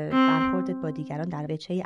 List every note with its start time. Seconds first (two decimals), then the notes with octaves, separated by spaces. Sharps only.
0.12 C4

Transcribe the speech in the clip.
برخوردت با دیگران در وچه